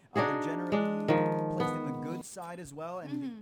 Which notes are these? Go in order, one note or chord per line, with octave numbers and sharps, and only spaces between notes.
D4 D#4 F#4 G#4
G#3 D4
D#3 F3
B3